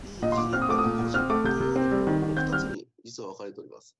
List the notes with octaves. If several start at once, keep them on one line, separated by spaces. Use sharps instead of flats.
A#2 D#5
C6
A#2 D6
C4 F6
D#6
A3 D6
D#6
A#2
A#2
C4 F6
A3 D6
C3 G6
C3
C4
G3
D#3
D#3
C4 G6
G3 F6